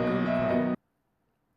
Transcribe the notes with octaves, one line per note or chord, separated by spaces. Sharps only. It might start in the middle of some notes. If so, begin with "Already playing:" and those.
Already playing: B1 B2 F#3 A#3 D#5
E5
D#3 F#3 B3 D#5